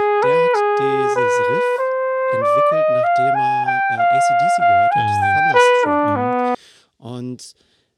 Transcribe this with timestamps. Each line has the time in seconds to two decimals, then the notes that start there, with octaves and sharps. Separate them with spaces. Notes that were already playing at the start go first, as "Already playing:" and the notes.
Already playing: G#4
0.23 B4
0.54 G#4
1.16 B4
1.78 C5
2.42 D5
2.72 D#5
3.04 F5
3.35 G#5
3.66 G5
3.97 F5
4.60 F5
4.91 G#5
5.22 G5
5.54 B4
5.85 D4
6.16 B3